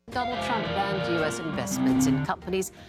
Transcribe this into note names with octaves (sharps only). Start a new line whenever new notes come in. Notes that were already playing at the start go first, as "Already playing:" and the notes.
F5
F4 C5 E5
E3
A#4 D5
E3
A#4 D5
A#3
F4
G3
C4
D3